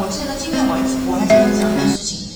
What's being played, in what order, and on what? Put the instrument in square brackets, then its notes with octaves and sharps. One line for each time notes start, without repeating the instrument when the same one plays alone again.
[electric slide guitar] C4
[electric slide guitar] F#3 G#3 [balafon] E5
[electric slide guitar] C#3 C#4 F#4